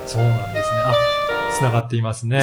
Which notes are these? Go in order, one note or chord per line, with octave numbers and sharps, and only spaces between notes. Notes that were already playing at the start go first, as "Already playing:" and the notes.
Already playing: C3 D#3 G3
F5
D#5
D5
G2 D3 F3 A#4